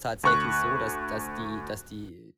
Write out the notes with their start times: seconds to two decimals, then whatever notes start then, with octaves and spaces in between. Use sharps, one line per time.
0.24 D2 C#6 F#6